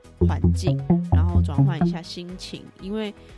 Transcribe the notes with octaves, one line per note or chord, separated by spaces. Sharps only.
F2
F2
C#3
F3
F2
F2
C#3
F3